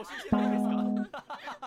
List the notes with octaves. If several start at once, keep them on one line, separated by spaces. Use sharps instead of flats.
G#3 B3